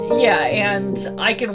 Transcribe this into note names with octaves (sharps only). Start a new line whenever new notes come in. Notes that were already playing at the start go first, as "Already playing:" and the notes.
Already playing: F3 G#3 A#4
D4 A#4 D5
C3
G3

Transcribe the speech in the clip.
Yeah, and I can